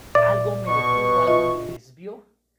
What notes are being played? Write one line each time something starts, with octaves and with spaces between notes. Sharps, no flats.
A#2 D5 E5 D6
B2 C#6
F4 D#5 E5